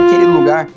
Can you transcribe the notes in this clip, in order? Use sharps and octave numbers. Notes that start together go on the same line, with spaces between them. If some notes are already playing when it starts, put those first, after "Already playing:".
Already playing: F4